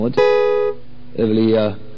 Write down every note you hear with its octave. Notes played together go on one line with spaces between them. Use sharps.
G#4 B4